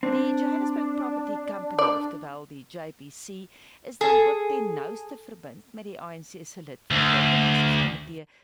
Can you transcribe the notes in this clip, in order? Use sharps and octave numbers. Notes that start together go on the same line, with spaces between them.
C4 D4
D5
G#4 A4
D2